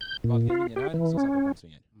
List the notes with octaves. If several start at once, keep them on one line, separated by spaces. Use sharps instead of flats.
G6
A#2
F4
G4
E3
C#4